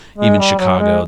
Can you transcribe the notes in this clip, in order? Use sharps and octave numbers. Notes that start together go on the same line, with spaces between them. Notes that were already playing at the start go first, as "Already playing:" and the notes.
G#3
G3
F#3
G#3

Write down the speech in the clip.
even Chicago.